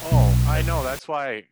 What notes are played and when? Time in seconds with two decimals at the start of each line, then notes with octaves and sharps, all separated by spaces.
0.12 B1